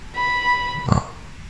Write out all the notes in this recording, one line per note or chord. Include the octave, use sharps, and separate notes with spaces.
B5